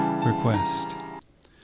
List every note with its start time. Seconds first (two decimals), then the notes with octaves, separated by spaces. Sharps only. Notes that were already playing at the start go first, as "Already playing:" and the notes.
Already playing: C#3 E3 G3 A5
0.22 A5
0.54 A#5